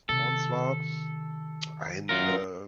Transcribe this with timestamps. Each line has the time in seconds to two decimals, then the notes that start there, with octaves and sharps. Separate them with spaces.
0.09 C3 D#3 A4
2.09 F#2 F4 A#4